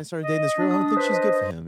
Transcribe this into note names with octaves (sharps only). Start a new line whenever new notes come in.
D#5
D4
D#6
B4 C5
D#5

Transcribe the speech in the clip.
I started dating this girl. I don't think she's good for him.